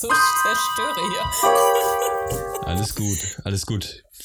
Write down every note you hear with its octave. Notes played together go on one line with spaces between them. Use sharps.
B5 C6 D#6 G6
G4 A#4 C#5 F5